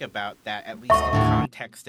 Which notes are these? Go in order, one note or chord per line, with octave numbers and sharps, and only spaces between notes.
D2 D#5 E5 C#6
D#2 A2 D3